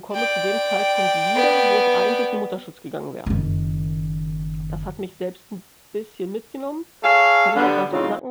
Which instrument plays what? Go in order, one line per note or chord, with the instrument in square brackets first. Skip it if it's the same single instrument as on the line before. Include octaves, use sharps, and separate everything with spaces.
[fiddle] D5 G5
[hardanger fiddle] B3
[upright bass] F#1 D#3
[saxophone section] G#4 A4 C#5 F5
D3 G3 B3
A2 C#3 F#3 C4 D#4 F4